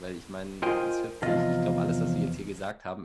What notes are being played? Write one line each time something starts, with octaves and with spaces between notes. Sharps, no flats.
F4 A#4 C5 D#5 G5 G#5
E2 C3 F3 F4 D#5